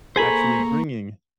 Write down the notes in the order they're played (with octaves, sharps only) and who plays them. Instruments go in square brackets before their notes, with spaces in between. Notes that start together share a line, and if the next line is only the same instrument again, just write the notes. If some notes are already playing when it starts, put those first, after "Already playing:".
[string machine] A#3 [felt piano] G#4 A4 [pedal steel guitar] C5 G#5 B5 [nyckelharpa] A#5 C#6